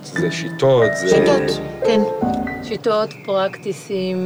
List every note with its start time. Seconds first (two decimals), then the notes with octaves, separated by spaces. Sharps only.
0.16 E3 A6
0.78 D5 E5 A#6
1.11 C#2 D3 F3 G3 G#4 D#5
1.82 A4 C5
2.21 A1 E2 F#5
2.47 B6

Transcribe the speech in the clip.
זה שיטות? זה... שיטות, כן. שיטות, פרקטיסים.